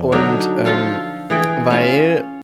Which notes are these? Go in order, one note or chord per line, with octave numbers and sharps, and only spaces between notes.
D3 F#3 D4 D#4
F3 F4 A4
E3 G#4 G5
C#4 F4